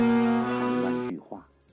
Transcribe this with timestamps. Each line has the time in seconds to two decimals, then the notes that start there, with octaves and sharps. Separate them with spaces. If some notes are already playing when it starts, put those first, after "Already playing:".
Already playing: B2 A#3
0.45 B3